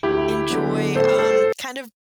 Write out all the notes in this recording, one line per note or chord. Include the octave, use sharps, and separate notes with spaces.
D2 E4 G4
D3 F#3 B3
A2 A4 C5
A4 C5